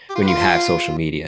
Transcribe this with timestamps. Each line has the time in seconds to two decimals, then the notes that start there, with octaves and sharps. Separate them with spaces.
0.09 G4
0.15 F4
0.21 B4
0.27 F4